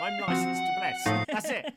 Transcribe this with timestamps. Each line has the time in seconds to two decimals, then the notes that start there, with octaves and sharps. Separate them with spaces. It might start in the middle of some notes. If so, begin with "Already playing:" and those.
Already playing: F5
0.28 F3 C4 F#4 F#5
1.06 A2 F3 A3 D#4 F5